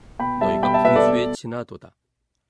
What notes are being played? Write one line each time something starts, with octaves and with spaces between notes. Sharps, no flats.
B2 G5 B5
G3 E5 A5
B2 G5 B5
E5 A5
B2 B4 E5
A4 D5
B2